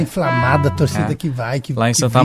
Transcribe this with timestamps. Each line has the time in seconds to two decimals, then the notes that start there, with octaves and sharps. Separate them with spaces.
0.24 F3 E4
0.42 F#2
0.58 F#2
0.75 C#3
0.91 F#3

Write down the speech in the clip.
inflamada, a torcida É. que vai, que Lá em que Santa vibra.